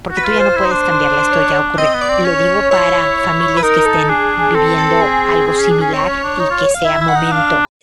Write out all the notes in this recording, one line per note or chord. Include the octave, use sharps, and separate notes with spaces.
F#4
B4
F4
F4 C5
E4
D#4
D4
C#5
C4 D#5
B3
D5
C4
C#4 C#5
E4 C#5
B4
D#4 A#4
A4
D4 G#4
C4 A4
A4
G#4
C4
C#4
D4
C#4
C4 C#5
C#4
D4
D#4
F4
F5
E4 E5
E4
F#5
D#4
D4 F5